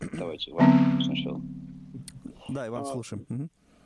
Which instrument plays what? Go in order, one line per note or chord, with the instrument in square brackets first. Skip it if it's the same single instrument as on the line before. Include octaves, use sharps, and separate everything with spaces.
[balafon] D3 F#3 B3 C4